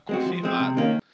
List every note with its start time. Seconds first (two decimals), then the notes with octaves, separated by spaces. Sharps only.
0.09 G#3 C4 F#4
0.26 F3
0.43 G#3 C4
0.60 C3
0.77 D#3 A#3 C#4